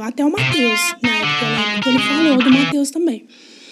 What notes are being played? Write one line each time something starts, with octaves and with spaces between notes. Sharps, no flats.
C3
F4
D#4
D3
G#3
A#4
G#3
E3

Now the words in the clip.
Até o Mateus, na época eu lembro, que ele falou do Mateus também.